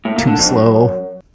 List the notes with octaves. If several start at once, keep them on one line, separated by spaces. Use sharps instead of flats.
A2
A#2
D3
F2
F#2